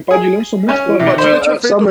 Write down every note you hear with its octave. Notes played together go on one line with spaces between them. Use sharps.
G#4
C#4
C3
C5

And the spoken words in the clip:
Padilha, eu sou muito fã. O Padilha tinha é, feito samba...